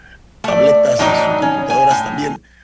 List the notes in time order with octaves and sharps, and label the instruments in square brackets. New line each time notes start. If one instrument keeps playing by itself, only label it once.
[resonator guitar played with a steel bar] A3 D5
A2 E3 F#3 D4 D#4
C#4
G#5
A2